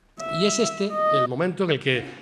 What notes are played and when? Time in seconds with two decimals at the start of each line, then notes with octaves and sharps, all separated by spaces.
0.20 E5
0.93 D#5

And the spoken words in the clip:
Y es este el momento en el que